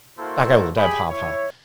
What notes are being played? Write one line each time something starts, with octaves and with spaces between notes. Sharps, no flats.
A#3 E4 F#4 A4 A#4 C5
G4 G#4 G#5 B5
E4 C#5